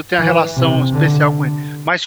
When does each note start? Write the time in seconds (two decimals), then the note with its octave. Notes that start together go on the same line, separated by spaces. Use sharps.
0.19 E3
0.57 C3
0.94 D3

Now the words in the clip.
eu tenho uma relação especial com ele. Mas